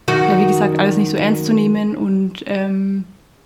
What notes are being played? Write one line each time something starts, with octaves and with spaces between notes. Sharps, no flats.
F#2 D#3 F#4